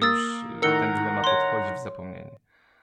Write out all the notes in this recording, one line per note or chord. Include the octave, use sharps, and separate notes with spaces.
A#3 D#6 E6 A6
A2 D#3 A#4 F#5 A#5 E6 C#7 G7
C#5 C6